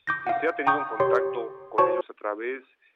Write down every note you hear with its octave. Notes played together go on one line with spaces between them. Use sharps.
D6 G6 A#6
F5 F#5
G5 A#5 C#6 D#6 G6
G4 C#5 C6
F#4 C5 C#5 A5 C#6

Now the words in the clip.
y se ha tenido un contacto con ellos a través